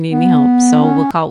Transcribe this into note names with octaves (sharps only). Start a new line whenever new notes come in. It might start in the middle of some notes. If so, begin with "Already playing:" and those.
B3
C#4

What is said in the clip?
need any help. So we'll call.